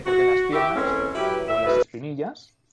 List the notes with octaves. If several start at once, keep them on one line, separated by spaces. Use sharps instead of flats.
F#4
E4 G4 E5
E3 G#3 A#3 C4 C#4 A4
F#3 E4 G4 B4
A2 E5
G#2 B2 B4